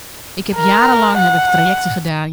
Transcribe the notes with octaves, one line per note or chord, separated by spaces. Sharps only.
A#4
F#5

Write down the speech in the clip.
Ik heb jarenlang heb ik trajecten gedaan.